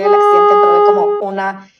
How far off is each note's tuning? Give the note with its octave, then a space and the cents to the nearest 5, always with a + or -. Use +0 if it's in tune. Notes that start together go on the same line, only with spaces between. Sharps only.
G#4 -10